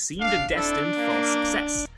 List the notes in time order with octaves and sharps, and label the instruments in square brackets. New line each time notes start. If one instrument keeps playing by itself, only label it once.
[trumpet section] D4 F5
[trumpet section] C4 E4 A4 [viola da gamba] D4
[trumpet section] A#3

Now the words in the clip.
seemed destined for success.